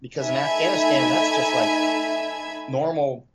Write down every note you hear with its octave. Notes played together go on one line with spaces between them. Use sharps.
A3 D#4 E5 G#5 B5 G#6